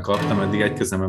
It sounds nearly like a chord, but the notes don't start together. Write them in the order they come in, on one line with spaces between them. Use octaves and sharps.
G#2 E2 D3 B2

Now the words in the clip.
kaptam, eddig egy kezemben